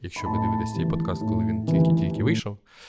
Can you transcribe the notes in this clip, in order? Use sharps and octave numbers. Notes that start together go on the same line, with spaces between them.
B5
A2 A5
E3 G3
A2
E3 G3
A2